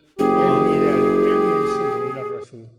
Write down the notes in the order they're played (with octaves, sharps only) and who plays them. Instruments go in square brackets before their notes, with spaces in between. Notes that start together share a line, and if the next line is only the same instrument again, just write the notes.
[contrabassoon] F#1 [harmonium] G4 [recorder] G#4